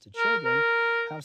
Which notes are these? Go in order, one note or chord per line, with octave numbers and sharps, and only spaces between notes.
A#4
A#4